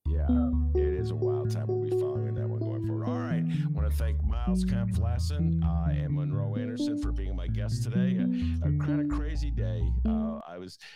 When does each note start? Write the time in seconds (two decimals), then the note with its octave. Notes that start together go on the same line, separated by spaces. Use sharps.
0.06 D2
0.29 B3
0.53 D2
0.75 F#4
0.98 A2
1.22 F#4
1.45 A2
1.69 F#4
1.92 F#4
2.15 A2
2.37 A2
2.61 E4
2.84 A2
3.07 B3
3.31 E3
3.54 D3
3.78 D2
4.00 D2
4.23 A1
4.47 F#3
4.70 A2
4.94 E2
5.17 E2
5.39 E3
5.64 D2
5.86 D3
6.10 D3
6.33 A2
6.56 B3
6.80 D4
7.03 A1
7.26 A1
7.48 A2
7.72 B2
7.95 F#3
8.19 B3
8.42 E2
8.65 D3
8.88 D4
9.11 A1
9.35 A1
9.58 A2
9.81 B1
10.05 A3